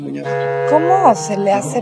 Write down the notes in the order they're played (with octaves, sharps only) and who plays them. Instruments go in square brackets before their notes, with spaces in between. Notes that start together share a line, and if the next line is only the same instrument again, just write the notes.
[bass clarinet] C#3 [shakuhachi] B4
[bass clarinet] D#3